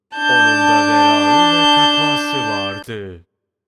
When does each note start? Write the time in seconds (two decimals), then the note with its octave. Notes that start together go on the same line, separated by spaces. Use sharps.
0.17 D4 A5 G6